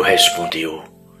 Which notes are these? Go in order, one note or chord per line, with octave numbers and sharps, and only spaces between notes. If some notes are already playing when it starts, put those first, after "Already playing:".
F5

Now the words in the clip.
respondeu,